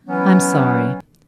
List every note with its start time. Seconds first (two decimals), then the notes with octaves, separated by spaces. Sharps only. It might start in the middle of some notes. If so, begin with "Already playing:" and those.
0.07 E3 F#3 B3 C#4 E4